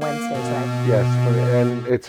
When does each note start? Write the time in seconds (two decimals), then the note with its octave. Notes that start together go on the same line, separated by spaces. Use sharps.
0.01 A#3
0.34 B2